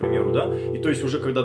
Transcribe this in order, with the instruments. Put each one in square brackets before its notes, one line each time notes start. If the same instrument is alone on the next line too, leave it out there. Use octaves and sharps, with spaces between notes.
[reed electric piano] F#2 B2 F4 G4 A4 B4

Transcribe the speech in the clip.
примеру, да. И то есть уже когда